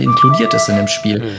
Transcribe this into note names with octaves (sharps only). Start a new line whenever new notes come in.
D6
D6
E5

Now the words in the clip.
inkludiert ist in dem Spiel.